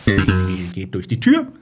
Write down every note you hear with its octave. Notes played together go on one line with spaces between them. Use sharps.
G2
F#2
F#2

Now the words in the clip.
Derjenige geht durch die Tür,